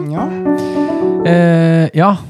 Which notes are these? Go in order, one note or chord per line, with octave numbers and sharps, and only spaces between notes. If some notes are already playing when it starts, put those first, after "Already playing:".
F#3 F#4
D4
D4
E4
F#3 F#4
A4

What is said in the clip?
Ja. Eh, ja,